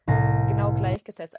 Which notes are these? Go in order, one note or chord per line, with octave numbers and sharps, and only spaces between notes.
C2 A2 C4 A#6